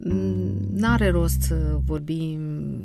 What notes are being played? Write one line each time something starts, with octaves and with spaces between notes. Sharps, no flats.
G2
C2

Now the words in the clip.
N-are rost să vorbim